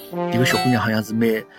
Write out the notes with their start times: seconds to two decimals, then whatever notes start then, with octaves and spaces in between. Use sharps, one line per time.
0.12 F3
0.50 E5 F#5